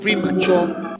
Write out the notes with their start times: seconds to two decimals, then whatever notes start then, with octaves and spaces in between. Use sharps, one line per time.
0.09 G3 C4 E4 F4 C#5 F#5
0.24 F3 F#3 C#4 D4 F#4
0.42 A4 C5 G#5 D6 D#6 G6
0.55 G3 A#3 E4 F4
0.68 E5
0.82 E5 G#5 D6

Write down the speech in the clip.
premature